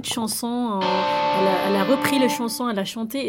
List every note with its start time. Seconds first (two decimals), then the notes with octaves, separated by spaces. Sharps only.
0.82 D4 C5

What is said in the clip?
de chansons elle, a, elle, a, repris les chansons elle a chanté